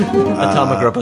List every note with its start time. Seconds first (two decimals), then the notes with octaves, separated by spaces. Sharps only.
0.01 A#3
0.07 F#4
0.14 G4
0.20 C#4
0.26 D#4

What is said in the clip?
Atomic Robo